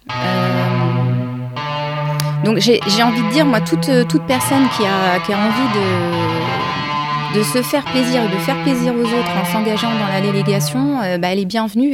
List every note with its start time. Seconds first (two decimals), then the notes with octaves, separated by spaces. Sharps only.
0.09 B2
1.56 D3
2.81 E3
4.31 A2
4.41 B2
4.52 C3
4.61 D3
4.71 E3
5.34 G#3
5.50 D3
5.66 C3
5.81 A2
6.13 A2
6.29 B2
6.41 B2
6.45 C3
6.60 D3
7.86 E3
9.05 G#3
9.13 F3
9.28 F3
9.44 F3
9.76 D3